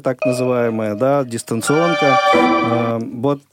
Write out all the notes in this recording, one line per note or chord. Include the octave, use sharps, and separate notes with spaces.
D#5
D5 G5 D6 F6
B3 E4 B4